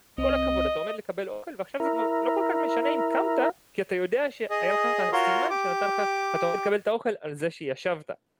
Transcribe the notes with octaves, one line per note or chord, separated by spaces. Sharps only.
C2 C4 D#5
E4 A#4
G#4 D#5
F4 F#4 A#4 C#5 C6
G4 D6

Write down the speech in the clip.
כל הכבוד, אתה עומד לקבל אוכל, ועכשיו זה כבר לא כל כך משנה אם קמת, כי אתה יודע שהיה לך את הסימן שנתן לך, אתה עומד לקבל את האוכל על זה שישבת.